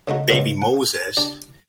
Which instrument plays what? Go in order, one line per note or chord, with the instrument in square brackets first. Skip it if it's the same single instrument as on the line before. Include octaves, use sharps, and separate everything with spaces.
[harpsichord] C#3 A3 D#4 F#4
G2 A#2 C#3 F#3 G#3
F#5
D4 G4 A5